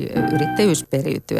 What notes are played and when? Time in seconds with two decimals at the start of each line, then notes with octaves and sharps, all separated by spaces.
0.16 B1 G5 G6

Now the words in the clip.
yrittäjyys periytyy.